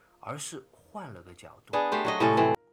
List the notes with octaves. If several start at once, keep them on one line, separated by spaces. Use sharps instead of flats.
B3 D4 G#4
A3 G4 C5
F#3 F#4 D#5
A2 C3 C#4 A4
E3 C4